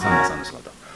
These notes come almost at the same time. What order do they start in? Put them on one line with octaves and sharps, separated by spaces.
F#4 A#4 C#4